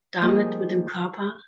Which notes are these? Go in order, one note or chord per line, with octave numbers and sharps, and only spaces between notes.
F3 G3 A#3 D#4 G#4 D#5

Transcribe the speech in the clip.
damit mit dem Körper